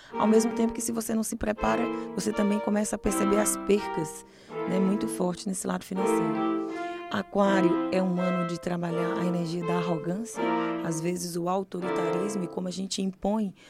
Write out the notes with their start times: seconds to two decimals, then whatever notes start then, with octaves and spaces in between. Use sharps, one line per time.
0.11 D3 G3 A#3 G4 A#4
1.57 E3 A#3 E4 A4 C5
2.31 A#4 D5
3.03 G3 C4 E4
3.77 G4 A#4
4.50 E3 A#3 E4 F4 A4
5.96 F3 A3 E4 G4 A#4
6.33 E4 G4
6.69 F4
7.43 F3 C4 E4
8.16 C5 E5
8.88 F3 A3 C4 E4 A#4 D5
9.62 A4 C5
10.35 F3 A#3 E4 A#4 D5
11.80 D3 F3 C4 E4 A#4 D5